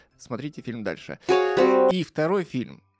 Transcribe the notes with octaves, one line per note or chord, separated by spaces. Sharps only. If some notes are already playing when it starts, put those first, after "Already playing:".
F#4 G#4 C#5 F5
G3 C4 F#4